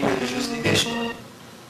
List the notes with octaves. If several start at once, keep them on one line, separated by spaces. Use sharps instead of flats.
B3
A#3
G#2 D3 E3 G3 A3
A#3 A#5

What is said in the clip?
имели жизни вечной.